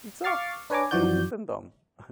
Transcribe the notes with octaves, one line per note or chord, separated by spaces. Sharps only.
F5 C#6 D6 F6 A6 C7
D4 B4 C#5 G#5 A#5 D6
F#2 E3 F3 F#4 D5 G6